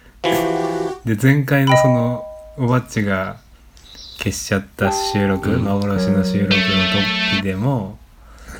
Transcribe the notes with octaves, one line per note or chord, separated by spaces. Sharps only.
E3 F3 F#4 G4
D#5 G5 B5
G4 G5 A5
F#3 A#4 C#5
A3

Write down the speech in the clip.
で前回のそのおばっちが消しちゃった収録、うん。幻の収録の時でも